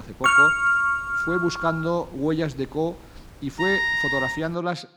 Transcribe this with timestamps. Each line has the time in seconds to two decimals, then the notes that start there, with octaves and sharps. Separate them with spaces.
0.24 C#6 F6
3.59 A#5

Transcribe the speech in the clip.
hace poco, fue buscando huellas de Co y fue fotografiándolas